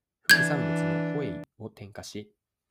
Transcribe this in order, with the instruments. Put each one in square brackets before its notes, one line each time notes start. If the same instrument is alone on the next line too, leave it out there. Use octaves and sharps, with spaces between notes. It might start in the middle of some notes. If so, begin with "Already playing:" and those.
[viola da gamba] E3 D4 [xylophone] G6 G#6